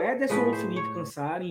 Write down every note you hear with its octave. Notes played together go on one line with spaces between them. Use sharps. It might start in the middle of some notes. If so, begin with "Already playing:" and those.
Already playing: A4
A2 F3 G#3 B4
C5
C#5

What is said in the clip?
Ederson ou Felipe cansarem